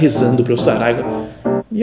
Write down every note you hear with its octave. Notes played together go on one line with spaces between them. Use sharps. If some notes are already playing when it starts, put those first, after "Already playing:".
A2 G3 A#3 D#4 G4
A#1 A2 F3
A2 A3 D#4 G4
C3 G3 A#3 D4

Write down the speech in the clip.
rezando para eu sarar. E